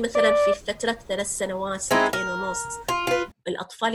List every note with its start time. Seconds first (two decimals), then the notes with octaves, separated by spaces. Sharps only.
0.15 D5
1.91 G#3 C4 D#4 E4
2.13 A#4
2.89 F4
3.07 F4 B4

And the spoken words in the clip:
مثلا في فترة ثلاث سنوات سنتين ونص الأطفال